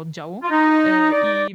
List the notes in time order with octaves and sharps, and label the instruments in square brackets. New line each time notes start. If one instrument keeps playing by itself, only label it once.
[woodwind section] F4
D#4
D5